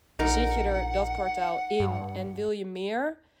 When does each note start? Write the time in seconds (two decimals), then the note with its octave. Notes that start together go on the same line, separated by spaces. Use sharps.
0.19 A#1 D#4 A#4 F#5
1.80 G2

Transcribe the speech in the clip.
zit je er dat kwartaal in en wil je meer,